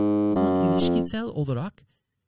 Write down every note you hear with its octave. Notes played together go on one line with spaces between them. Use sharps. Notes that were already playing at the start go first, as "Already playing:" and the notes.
Already playing: G#2
F#2
F2